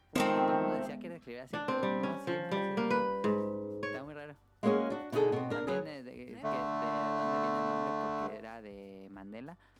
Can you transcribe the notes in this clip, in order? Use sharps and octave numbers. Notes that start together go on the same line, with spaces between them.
D#3 F3 G#3 A3 B3 C4
D4
C4
G3
C#4
F3
G3
A#3
B4
G#2
C#5
G#3 A#3 B3 C#4 F#4 G#4
D4 F#4
B2 D3 D#4 F4 G#4 A4
B2 C4
D4 A#4
F#3 B3 G#4
D3 A3